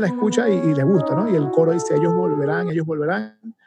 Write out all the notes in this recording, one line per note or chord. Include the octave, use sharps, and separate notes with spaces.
B3
B3
B3
C#4
D#4
E4
F#4
A4
A4
G#4